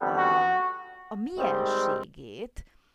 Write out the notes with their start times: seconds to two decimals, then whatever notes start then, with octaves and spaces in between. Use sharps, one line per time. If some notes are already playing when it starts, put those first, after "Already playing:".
Already playing: F2 D3 G3 B3
0.15 F#4
1.36 G#2 D#3 G3 C4